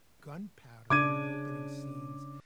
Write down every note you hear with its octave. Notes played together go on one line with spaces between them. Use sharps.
C#3 D4 D6 G#6 D#7